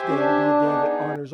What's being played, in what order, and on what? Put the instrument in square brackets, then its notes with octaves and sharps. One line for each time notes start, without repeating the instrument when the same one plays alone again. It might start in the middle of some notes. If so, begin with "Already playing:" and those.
Already playing: [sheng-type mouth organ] G4 C5 E5 G#5
[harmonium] C#4
D4
[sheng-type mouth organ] B3 D#4 G#4